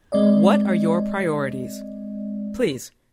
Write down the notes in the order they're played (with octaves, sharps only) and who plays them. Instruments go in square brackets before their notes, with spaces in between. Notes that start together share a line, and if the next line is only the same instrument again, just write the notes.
[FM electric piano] G#3 C4 D5 D#5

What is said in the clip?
What are your priorities? Please,